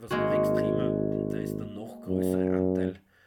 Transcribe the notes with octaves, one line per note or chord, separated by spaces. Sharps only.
G#1 G#3 A#3 F#4
F#2